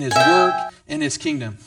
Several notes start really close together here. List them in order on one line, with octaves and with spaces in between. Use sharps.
G#5 E5 G5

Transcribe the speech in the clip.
his work, in his kingdom.